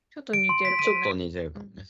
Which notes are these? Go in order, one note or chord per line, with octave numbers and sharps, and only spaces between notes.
D7
C6
B6
D#7